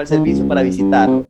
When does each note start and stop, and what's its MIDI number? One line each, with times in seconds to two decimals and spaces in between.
0.11 0.24 51
0.26 0.47 37
0.50 0.73 42
0.78 1.02 43
1.07 1.17 48